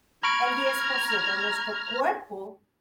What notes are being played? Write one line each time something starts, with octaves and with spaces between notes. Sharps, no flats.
A#5 B5 C#6 F6 G#6 D7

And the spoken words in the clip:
el 10%, nuestro cuerpo